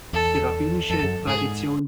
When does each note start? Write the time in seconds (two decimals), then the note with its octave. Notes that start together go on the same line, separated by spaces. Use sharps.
0.13 E2 A4
0.89 F2 A4
1.03 F#2
1.27 G#2 G#4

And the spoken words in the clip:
die rabbinische Tradition